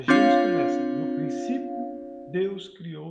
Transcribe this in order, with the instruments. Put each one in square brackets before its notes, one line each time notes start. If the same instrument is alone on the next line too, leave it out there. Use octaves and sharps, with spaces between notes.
[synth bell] C4 D4 F4 C#5 F5